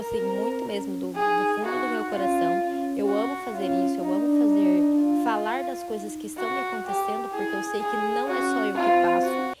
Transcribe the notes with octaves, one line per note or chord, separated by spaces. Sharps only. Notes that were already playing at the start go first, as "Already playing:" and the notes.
Already playing: A#4
C4
C#4
D#4 G#4
D#4 F#4
C#4 F4
C#4
F#4
C#4 F4
D4 D#4
D#4
F4
D#4
F#4
G4
E4 G#4
G#4
C#4 F#4
C4 F4
F#4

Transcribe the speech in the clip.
assim, muito mesmo do, do fundo do meu coração. Eu amo fazer isso, eu amo fazer, falar das coisas que estão me acontecendo, porque eu sei que não é só eu que passo,